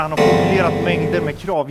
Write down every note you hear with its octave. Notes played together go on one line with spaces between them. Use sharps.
E2 G2 D3 A3 A#3 C4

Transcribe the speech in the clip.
Han har formulerat mängder med krav.